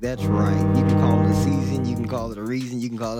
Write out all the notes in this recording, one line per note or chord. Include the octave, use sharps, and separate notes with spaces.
G2 D#3